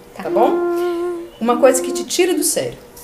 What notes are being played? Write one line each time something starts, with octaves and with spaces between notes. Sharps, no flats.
F4
D#4
F4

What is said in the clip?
tá, bom? Uma coisa que te tira do sério.